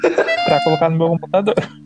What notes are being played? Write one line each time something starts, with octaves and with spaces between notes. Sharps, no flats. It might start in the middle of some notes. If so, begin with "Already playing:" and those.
E5
F5